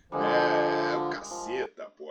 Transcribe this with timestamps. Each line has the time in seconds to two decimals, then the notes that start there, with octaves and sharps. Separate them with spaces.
0.12 D3 F3 G3 G#3 A#4
1.31 F3